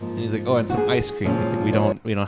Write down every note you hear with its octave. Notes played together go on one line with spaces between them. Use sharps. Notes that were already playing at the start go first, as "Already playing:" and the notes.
Already playing: G#2 F3 A#3
F#4
G#4
A#2 F3 G#3 C#4
C#5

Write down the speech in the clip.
and he's like, oh, and some ice cream, and he's like, we don't we don't